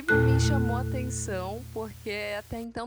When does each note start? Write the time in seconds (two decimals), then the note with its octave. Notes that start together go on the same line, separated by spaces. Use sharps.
0.09 E2 A#2 A3 A4 F#6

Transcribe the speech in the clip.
me chamou a atenção, porque até então